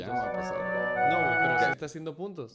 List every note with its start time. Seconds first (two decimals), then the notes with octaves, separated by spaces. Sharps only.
0.08 B2 F#5
0.22 D5
0.29 F#3
0.37 C#5
0.52 F#3 D5
0.74 B2
0.95 A2 F#5
1.17 E3
1.38 E3